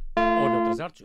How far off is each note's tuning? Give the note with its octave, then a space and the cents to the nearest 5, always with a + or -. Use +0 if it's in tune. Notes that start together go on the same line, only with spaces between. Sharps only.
A3 +20 F4 -25